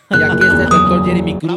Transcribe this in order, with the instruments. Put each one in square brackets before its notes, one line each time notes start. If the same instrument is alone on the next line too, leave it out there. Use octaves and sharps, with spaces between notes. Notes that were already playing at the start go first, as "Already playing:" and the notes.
[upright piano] F#1 [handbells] F#6
[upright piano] F#1
[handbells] F#6
[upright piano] E2
[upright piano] F#3 [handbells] D#6
[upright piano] F#3
F#3